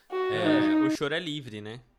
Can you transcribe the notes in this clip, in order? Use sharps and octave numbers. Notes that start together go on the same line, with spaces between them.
F#4
D#4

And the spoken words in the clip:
é, o choro é livre, né?